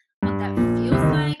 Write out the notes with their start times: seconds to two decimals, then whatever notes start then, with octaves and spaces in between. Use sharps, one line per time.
0.23 G2
0.57 A#1 A#2
0.92 C2 C3
1.02 D#3
1.09 D3